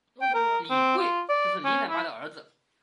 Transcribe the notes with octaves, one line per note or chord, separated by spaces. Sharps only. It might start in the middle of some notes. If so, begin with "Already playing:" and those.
G5
A#4
C4
F4
D5
C#4
E4